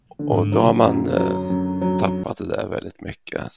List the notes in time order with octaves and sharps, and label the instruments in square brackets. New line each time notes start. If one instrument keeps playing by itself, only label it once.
[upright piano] D3
F#3
F#2
F#3
F#2
F#3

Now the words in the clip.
och mm. då har man uh, tappat det där väldigt mycket.